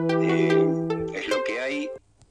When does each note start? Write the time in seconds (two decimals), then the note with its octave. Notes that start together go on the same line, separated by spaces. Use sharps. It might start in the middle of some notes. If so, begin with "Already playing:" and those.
Already playing: E3 B4
0.09 G4
0.29 F#4
0.50 G4
0.90 A4
1.31 C5